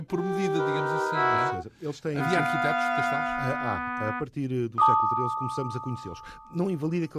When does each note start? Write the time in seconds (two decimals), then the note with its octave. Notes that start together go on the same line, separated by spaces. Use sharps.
0.13 G4
0.58 D#4 A#4 B4
1.15 E4 F#4
2.19 B3 F5
4.78 A5 D6 D#6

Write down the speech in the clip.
por medida, digamos assim, não é? Eles têm, Havia arquitetos de castelos? Ah, a partir do século XIII começamos a conhecê-los. Não invalida que